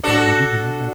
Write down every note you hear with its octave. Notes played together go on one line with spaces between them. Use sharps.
D4 F#4 A4